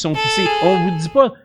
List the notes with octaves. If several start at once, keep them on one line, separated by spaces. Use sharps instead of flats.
A4
G#4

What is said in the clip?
sont ici. On ne vous dit pas,